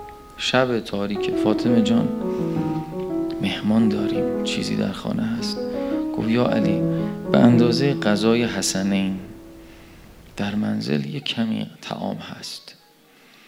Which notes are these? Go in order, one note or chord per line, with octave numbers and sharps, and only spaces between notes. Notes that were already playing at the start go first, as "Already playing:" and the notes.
Already playing: G#4
F#4
E4
D#4
B3
A3
F#3
E3
D#3
F#3
E4
F#4
E4
B3
G#3
G#3
B3
C#4
D#4
C#4
E3
E3
G#3
F#3
E3